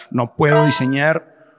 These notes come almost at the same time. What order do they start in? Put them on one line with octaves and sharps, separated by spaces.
G6 E5 A#5 B5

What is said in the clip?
No puedo diseñar